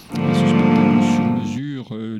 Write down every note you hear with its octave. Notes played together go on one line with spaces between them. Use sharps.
G#2 D3 F3 G3 A3 A#3